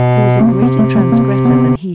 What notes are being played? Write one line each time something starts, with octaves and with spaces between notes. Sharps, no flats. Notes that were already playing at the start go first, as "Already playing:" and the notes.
Already playing: B2
A3
C3 A#3
B3
A3
A3
A#3
B3